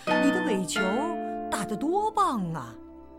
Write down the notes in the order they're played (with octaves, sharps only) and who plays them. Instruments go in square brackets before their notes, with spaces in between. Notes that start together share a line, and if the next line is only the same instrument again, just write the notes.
[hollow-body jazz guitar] F#3 B3 D#4 [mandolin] D#5 A5
[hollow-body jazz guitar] A3 [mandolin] F4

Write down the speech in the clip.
你的尾球打得多棒啊！